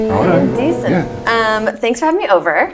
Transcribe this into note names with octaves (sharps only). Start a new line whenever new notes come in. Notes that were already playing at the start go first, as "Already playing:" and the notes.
Already playing: A3
C2 B2
C#2 B2 A#3
B3